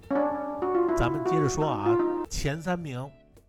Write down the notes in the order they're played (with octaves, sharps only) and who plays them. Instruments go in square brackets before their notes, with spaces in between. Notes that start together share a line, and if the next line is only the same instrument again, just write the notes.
[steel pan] C#4
D4
F#4
F4
E4
F#4
D#4
F4
D#4